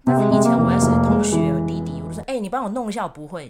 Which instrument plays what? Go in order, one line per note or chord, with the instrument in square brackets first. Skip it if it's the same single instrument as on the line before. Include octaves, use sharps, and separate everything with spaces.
[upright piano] C3 [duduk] C4
[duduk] G#3
[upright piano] C3 [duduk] G#3
[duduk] A#3
[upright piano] F1 [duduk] A#3
[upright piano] F1
G#3
E3